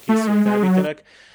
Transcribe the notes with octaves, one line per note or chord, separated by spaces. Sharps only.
A3
G#3
G#3
F#3